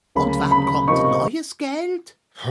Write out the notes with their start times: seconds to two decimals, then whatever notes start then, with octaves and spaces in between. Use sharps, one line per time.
0.15 D2 C#3 F#3 A#3 C#4 B5
0.51 B5
0.88 C3 F3 A#3 D#4 C#6